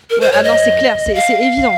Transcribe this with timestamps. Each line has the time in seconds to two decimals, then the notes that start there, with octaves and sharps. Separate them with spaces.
0.10 A#4
0.21 C5
0.32 C#5
0.44 D#5
1.15 F5